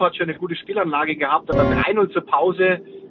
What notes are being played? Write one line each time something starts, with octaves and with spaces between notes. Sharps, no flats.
D#1 C3 A#3 C#4 F4 C#5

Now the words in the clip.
hat schon eine gute Spielanlage gehabt, aber 3-0 zur Pause, äh,